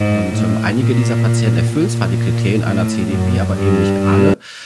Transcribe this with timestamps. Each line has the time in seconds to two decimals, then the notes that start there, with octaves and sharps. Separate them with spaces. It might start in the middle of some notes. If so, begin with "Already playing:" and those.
Already playing: G#2
0.34 A2
0.79 A#2
1.71 A#2
2.64 A2
3.09 F#2
3.55 G2
4.01 G2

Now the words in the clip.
Und ähm, einige dieser Patienten erfüllen zwar die Kriterien einer CDP, aber eben nicht alle.